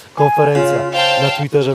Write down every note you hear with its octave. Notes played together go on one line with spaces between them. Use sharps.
G#5
C#3 F4
C5 F5 G5 A5